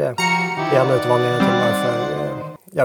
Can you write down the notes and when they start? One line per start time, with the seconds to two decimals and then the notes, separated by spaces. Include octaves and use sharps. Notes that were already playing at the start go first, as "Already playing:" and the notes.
0.18 F3 F#4 G4 A#5 F6 C#7
0.57 D#3 F3 E4 G4
0.79 D5 F#5
1.40 D#3 G3 C4 C5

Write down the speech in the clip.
eh, det är en av anledningarna till varför eh, jag